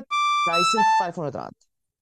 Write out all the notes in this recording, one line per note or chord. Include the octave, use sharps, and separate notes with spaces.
D6
E6
A5